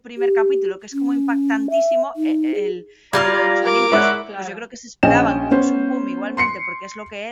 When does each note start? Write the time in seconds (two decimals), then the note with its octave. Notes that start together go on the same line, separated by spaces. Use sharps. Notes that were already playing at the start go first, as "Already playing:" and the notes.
0.18 G4
0.93 C#4
1.70 E5
2.16 D#4
2.54 G#4
3.13 G3 F4 D5 F5 A#5 F6 G#6
3.62 A#4 D6
3.92 G#3 E4 C#5 D5 F#5
5.03 A#1 C#4 D#5 G5 G#5 E7
5.51 B3 C#4 C5
6.37 C6 C7 C#7